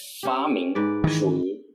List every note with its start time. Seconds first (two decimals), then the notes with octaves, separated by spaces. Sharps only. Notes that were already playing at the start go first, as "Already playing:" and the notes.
0.23 C#4 G4
0.75 G#2 B4 D5
1.04 D#3 E3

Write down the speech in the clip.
发明属于